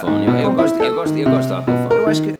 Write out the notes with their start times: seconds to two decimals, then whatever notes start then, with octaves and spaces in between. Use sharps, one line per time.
0.07 G#2
0.27 B2
0.45 C4
0.58 E4
0.80 A4
1.06 D#3
1.26 C3
1.67 B2
1.91 A#4
2.07 D#3